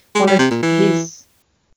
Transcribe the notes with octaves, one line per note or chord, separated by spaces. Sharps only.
G#3
G3
C3
A#2
E3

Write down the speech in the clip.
one of his